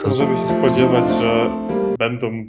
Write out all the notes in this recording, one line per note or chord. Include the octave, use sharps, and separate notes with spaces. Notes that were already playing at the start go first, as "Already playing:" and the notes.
Already playing: D#4 G4
F3 A3
F3 A3
A3 C4
C4 D#4
D4 F4
D4
A3 C4
G3 A#3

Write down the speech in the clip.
możemy się spodziewać, że będą